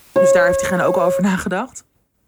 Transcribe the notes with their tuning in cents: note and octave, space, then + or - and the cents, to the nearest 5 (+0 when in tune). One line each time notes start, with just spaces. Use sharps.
C#5 -30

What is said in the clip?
Dus daar heeft diegene ook over nagedacht.